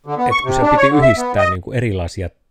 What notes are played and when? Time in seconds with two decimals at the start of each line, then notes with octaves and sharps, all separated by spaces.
0.06 D3
0.18 B3
0.31 C#6
0.44 C3
0.62 D4
0.77 C#5
0.90 D3
1.02 E5
1.17 B3
1.38 D#5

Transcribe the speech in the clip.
että kun siellä piti yhdistää niin kuin erilaisia